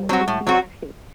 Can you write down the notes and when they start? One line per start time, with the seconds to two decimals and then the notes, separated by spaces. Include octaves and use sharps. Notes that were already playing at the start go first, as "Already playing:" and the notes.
Already playing: G3
0.09 F#3 C4 F#4
0.28 A2
0.47 F#3 C4 F#4